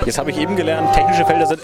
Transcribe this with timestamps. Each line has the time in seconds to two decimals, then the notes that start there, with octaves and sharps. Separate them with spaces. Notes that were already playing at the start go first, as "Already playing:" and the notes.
0.13 G#2 F#3
0.75 G4 D#5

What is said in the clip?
Jetzt habe ich eben gelernt, technische Felder sind